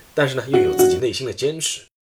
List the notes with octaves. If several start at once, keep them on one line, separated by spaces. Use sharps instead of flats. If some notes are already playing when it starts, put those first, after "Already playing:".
F#4
F#4